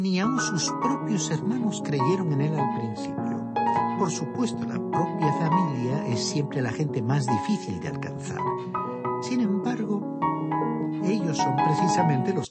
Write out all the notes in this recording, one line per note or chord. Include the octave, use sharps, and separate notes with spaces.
D#3 C#6 E6
A#3 D#6 F#6
C#4
B5 D#6
D#3 A#5 C#6
D#3
A#3
B2
G#3
C#4
B2 A#5 C#6
B2
G#3
A#2 G#5 B5
A#3
C#4
A#2
A#2
A#3 G#5
A#5
A#2 G#5 B5
F#3
B3
A#2
A#2
F#3
E3 G#5 B5
G#3
G#5 B5
C#4
B5
E3 A#5 C#6
E3
G#3
B2
G#3
C#4
B2
B2
G#3
C#4 G#5 B5
F#3
A#3
C#3
C#4
F#3
B5
B2 A#5 C#6
F#3
B5 D#6
B3
B2 B5 D#6
B2
F#3
D#3
A#3
C#4
D#3 A#5 C#6
D#3
G#5 B5
A#3
D#3
G#3
C#4
D#3 F#5 A#5
D#3 G#5 B5
G#3 G#5 B5
G#5
A#2 F#5 A#5
F#3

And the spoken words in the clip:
ni aun sus propios hermanos creyeron en él al principio. Por supuesto, la propia familia es siempre la gente más difícil de alcanzar. Sin embargo, ellos son precisamente los